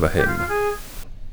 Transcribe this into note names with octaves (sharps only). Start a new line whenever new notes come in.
G4
F4
F4
G#4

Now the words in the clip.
vähemmän.